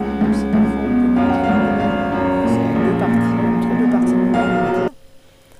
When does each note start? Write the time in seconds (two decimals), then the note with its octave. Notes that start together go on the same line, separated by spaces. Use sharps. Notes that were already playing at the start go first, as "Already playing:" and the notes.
Already playing: C#2 F#5
0.21 C#2
0.53 C#2
0.85 B2
1.16 F#2 F5
1.30 F#5
1.44 F5
1.49 G#1
1.80 G#1 F5
2.12 F#2
2.44 A#2
2.75 A#1
3.07 A#2
3.38 A#1
3.71 B2
4.02 F#3
4.34 B1 F5
4.66 F#3